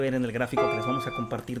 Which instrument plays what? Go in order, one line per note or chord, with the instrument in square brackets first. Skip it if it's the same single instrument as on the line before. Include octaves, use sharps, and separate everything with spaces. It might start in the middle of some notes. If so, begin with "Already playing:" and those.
[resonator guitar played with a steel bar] F4 E5 F5 [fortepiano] G#4 [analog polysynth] D6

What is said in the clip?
ver en el gráfico que les vamos a compartir